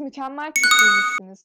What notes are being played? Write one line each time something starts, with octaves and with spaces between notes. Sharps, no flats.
C#7
F#6
D#6
C#7